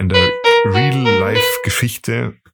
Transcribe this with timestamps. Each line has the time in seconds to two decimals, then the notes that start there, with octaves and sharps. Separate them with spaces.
0.14 B4
0.44 A#4
0.74 F#4
1.05 A#4
1.35 B4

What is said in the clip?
in der Real-Life-Geschichte